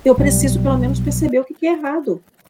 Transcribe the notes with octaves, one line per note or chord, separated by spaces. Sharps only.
B1 G3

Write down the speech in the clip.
Eu preciso, pelo menos, perceber o que, que é errado,